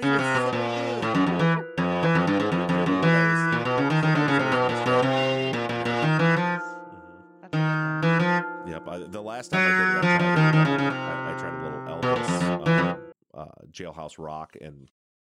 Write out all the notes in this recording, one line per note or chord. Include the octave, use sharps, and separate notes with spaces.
C#3
C3
B2
A#2
A2
F#2
F2
E3
F2
E3
F2
G2
G#2
F2
F2
F#2
E3
A#2
B2
C#3
D#3
D#3
D3
C#3
C3
B2
A#2
B2
C3
A#2
A#2
A#2
D#3
E3
F3
D#3
E3
F3
F#3
F3
F3
D#3
D#3
C#3
C#3
C3
B2
A#2
F2
F2
E3
F2